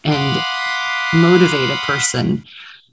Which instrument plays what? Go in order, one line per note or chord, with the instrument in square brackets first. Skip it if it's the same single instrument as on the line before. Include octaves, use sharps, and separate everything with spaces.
[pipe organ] F5 F#5 B5 C6 D6 D#6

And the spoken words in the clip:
and motivate a person